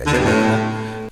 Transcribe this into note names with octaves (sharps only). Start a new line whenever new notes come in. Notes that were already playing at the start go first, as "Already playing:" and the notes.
D3
B2
G2
A2